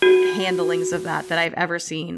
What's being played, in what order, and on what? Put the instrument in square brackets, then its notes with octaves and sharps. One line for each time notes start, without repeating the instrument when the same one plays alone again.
[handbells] F#4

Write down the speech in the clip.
handlings of that that I've ever seen.